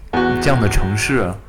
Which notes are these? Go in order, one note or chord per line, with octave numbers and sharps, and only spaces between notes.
E2 F#4